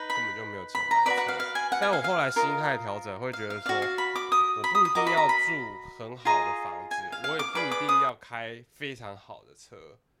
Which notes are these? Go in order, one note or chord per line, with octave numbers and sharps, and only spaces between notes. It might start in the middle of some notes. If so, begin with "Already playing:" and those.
Already playing: D#4 B4
B5
B5
A#5
F#4 B4 D5 B5
F#5
F5
F5
G#5
F#5
G#5
F5
F5
F4 A#4 D#5
F5
F5
F#4 D5 F5
F5
B5
D6
D#6
B5
D#6
D#6
F#4 A#4 D#5 D6
B5
A#5
B5
F4 G#4 D#5 A#5
G#5
F5
F5
D6
G#4 B4 D5 D6
D6
D#6